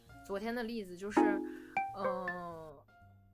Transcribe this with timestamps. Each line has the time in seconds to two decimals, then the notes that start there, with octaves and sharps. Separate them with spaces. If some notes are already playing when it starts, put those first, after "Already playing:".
1.17 C4 D#4 F4 G#4 G#5
1.77 G5 D7
2.05 C5 C6
2.28 A6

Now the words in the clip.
昨天的例子，就是，嗯，